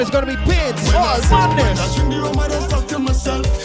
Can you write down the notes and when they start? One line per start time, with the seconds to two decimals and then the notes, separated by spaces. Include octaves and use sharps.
1.30 B1 A#5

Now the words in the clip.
It's gonna be bids. All When oh, madness. drink the rum, I talk to myself.